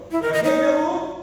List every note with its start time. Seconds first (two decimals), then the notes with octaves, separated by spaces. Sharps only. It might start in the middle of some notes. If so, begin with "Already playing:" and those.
0.12 E4
0.22 A#4
0.33 D#5
0.44 D#4